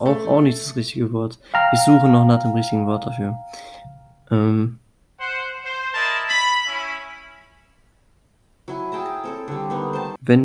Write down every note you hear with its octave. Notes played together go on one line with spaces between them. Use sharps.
A3
F5 G5 A#5 F6
C5 F#5
C5
E4 A#4 D5 D#5 A5
B5
C#4 E4
F#3 E4 G#5
G#4 G5 A5 A#5
C4 A4 C#5
D3 G3
D#3 B3 D#4
C5 A5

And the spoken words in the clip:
auch, auch nicht das richtige Wort. Ich suche noch nach dem richtigen Wort dafür. Ähm, wenn